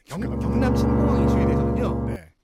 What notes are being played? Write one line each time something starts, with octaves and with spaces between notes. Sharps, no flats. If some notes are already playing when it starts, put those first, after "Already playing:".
C#2 A#2